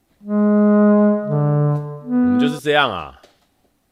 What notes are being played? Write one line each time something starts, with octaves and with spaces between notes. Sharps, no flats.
G#3
D3
B3